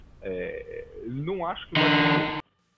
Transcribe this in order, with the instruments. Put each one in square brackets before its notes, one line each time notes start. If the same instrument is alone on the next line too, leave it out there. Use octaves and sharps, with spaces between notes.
[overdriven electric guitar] D3 D#4